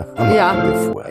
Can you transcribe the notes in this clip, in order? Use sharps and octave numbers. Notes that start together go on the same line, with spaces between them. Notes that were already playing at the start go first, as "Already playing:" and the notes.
Already playing: C3 D4
A3 C4 F4 F5
A2 F3 C4